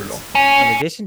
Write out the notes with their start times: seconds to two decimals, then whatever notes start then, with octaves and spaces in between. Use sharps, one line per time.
0.35 C#4